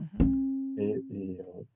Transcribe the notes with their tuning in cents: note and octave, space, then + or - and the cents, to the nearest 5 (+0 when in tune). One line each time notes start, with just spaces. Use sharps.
C4 +45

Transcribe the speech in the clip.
Mm-hmm. Et, et euh,